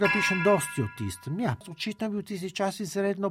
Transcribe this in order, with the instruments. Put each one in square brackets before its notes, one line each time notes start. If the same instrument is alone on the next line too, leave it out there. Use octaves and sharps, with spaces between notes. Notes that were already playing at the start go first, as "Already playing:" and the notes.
[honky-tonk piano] B5 F6 G#6 C7 D7 E7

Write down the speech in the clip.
da pišem dosti o tistem. Ja, očitno bi v tisti časi izredno